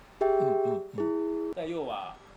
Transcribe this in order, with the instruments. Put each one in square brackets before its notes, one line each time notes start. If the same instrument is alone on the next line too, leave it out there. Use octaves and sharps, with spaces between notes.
[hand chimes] G4 G#4 E5 G5
E4 G#4